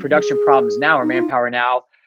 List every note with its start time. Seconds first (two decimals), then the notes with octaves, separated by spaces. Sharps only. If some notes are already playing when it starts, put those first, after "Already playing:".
0.14 G#4
1.02 D#4
1.13 F4